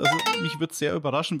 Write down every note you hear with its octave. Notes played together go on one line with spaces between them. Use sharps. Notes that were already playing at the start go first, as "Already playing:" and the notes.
F5
B5
A#5
A4
A#4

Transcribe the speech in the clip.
Also mich wird sehr überraschen.